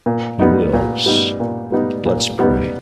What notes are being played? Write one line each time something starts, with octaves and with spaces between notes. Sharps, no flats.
A#2
G3 B3 D#4
A#2
G3 B3 D#4
A#2
G3 B3 D#4
A#2
G3 B3 D#4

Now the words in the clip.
he wills. Let's pray.